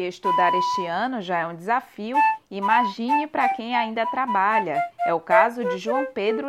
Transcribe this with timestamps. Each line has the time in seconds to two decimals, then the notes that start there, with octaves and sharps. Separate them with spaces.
0.25 B5
2.15 A5
2.63 B5
2.70 A5
2.77 B5
3.09 A5
3.41 G5
3.73 A5
4.04 B5
4.28 B5
4.51 A5
4.75 F5
4.99 F5
5.31 E5
5.62 B4
5.87 D5
5.93 C5
6.26 A4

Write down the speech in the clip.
estudar este ano já é um desafio, imagine para quem ainda trabalha. É o caso de João Pedro